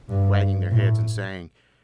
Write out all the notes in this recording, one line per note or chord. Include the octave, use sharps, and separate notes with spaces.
G2
A2